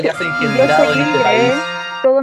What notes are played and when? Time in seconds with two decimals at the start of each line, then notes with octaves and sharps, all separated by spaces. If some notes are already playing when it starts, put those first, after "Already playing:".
0.14 E2 D5 F5 D#6 F6 C7
0.46 G#6 A#6 D#7
1.00 F4 C5 F5 A#5 G#6 F7
1.49 D6 G6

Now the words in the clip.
que has engendrado en este país todo